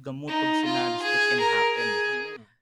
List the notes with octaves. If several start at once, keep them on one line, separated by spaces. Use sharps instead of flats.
D#4
F4
G#4
A#4
G#4